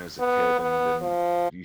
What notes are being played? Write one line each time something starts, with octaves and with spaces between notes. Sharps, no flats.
B3
B3
F3